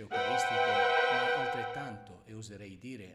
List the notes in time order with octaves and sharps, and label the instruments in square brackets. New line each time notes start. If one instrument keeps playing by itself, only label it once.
[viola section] B4 C5 E5 F#5 G5